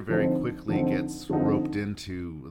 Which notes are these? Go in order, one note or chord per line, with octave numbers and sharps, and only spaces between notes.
D3 F3 C4 D#4
D3 F3 C4 D#4
D3 F3 C4 D#4